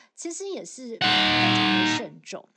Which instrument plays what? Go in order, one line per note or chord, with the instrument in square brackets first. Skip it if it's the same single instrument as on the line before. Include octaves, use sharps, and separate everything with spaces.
[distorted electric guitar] D#4 F#5